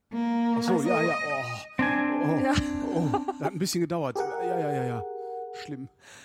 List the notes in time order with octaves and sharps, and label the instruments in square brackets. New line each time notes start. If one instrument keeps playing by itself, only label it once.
[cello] A#3
D#5
[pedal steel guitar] C4 D4 G#5
[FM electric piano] G4 G#4 A#4 F#5